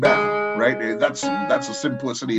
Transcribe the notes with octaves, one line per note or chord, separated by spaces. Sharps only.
G#3
C#4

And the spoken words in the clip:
bad, right? Eh, that's that's a simplicity